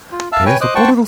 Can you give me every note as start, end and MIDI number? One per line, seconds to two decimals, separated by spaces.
0.12 0.29 65
0.32 0.44 76
0.32 0.44 77
0.32 0.44 81
0.32 0.44 88
0.46 0.57 71
0.46 0.57 73
0.46 0.57 79
0.46 0.57 80
0.61 0.74 72
0.61 0.74 75
0.61 0.74 86
0.61 0.74 87
0.61 0.74 90
0.75 0.90 72
0.75 0.90 78
0.75 0.90 79
0.75 0.90 81
0.75 0.90 85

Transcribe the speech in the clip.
배에서 꼬르륵